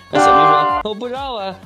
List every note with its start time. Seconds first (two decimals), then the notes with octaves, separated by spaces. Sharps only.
0.15 D4 G4 F5 F#5 C6